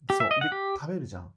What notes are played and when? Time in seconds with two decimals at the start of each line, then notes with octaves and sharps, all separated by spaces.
0.10 G4
0.20 E5
0.31 D#5
0.41 F#5
0.52 G4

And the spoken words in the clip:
そう。で、食べるじゃん。